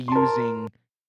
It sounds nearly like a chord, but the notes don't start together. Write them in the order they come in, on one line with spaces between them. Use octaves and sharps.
C6 A5 A#4